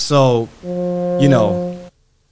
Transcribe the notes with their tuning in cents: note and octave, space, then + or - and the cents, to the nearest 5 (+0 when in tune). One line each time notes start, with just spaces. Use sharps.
F3 +30